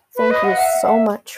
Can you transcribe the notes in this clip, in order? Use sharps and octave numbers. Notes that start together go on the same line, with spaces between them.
B4
D#5
F#5
E5
F#5
E5